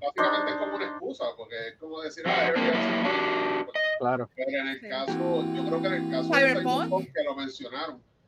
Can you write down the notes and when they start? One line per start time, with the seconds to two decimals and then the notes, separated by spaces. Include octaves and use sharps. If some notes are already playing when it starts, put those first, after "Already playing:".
0.18 D4 D#4 C5
2.26 F2 F#4 G#4 C5 E5 F#5
2.56 G#3 A#3 C4 D4
2.73 F#3 A#3 E4 G4 C#5 E5
3.04 D4 F#4 G4
3.75 D#5
5.08 E3 A#3 C4 E4 F#4 G4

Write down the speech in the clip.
Básicamente es como una excusa, porque es como decir, ah, Early Access está bien, no importa. Claro. Pero en el caso, yo creo que en el caso de Cyberpunk, que lo mencionaron,